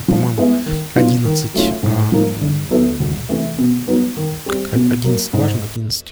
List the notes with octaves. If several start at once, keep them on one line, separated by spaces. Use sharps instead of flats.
F3
G#3 B3 E4
D#3
F#3 B3 D4 F4
D#3
F#3 A3 C#4 F4
G#2
F3 A#3 D#4
D3
F#3 B3 E4 A4
D2
C3 E3 A3
B2
F#3 B3 D#4
D#3
G3 C4
B2
F#3 A#3
G#2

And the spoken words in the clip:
по-моему, 11 ам, как, 11 скважин, 11